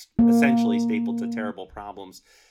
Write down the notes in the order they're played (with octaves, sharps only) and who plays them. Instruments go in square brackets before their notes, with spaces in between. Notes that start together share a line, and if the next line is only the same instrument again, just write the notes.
[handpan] A#3